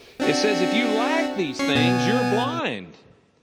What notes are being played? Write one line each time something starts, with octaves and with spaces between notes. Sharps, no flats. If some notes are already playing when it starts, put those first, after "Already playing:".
C4 D4 F#4
C#4 C#6 C7
B2 B3 G#5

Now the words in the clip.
It says if you lack these things, you're blind.